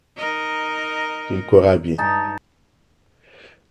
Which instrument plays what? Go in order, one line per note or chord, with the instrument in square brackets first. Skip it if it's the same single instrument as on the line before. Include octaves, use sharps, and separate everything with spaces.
[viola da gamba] D#4 A#4 D#5
[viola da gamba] G2 [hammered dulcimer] D#4 A5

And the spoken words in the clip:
din corabie,